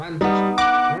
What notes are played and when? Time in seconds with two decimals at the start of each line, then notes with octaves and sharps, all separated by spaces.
0.21 G3 B3 D#4
0.58 F#5 D6 F#6 A#6